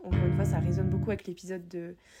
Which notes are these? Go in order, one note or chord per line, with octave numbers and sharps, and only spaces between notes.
E2 G2 A#2 D3